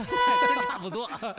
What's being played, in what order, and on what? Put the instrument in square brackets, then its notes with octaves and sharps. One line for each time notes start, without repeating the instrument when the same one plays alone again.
[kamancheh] B4